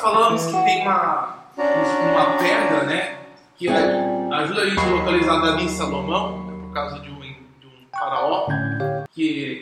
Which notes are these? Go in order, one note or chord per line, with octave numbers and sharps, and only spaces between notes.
A3
E3
F#4
C#4 D4 F#4 D5 A#5
A#2 G3 C4 C#4 G#4
D#2 F#3 B5 C#6 C7
G5 C#6 F#6
D5 F#5
A2 D3 C#4 G6 G#6
G4 C#5 F5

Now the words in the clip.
falamos que tem uma, uma pedra, né? Que ajuda a gente a localizar Davi e Salomão, é por causa de um, de um faraó, que,